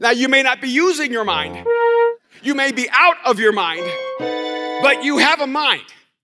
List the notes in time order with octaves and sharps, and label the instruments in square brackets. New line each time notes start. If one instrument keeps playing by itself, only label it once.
[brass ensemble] F2
A#4
[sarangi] C5 [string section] C#6
[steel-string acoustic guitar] D#4 A4 B4 [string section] F#5 A6 [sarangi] B5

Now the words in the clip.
Now, you may not be using your mind, you may be out of your mind, but you have a mind.